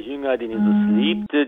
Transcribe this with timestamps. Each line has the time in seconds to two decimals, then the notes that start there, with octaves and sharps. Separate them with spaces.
0.53 G#3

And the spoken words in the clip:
Jünger, den Jesus liebte,